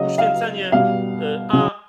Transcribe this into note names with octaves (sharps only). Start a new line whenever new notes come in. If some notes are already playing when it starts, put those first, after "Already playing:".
Already playing: C#3 F#3 D#5
F5
B2 G3 F5
C#3 F#3